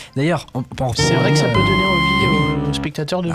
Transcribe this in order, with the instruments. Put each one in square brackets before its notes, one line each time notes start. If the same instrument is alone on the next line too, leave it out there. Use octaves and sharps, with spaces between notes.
[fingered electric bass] D3 F3 [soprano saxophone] A#4
[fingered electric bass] G#1 D3 F3 [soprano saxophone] C6
[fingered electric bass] C#2